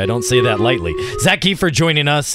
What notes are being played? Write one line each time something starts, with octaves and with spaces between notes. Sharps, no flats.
F#4
F#4
G#4
F4
F#4
G#4